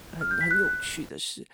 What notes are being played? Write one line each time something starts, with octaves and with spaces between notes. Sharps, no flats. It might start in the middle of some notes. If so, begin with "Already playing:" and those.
F6
G6
B6
F#6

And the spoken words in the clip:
很很有趣的事。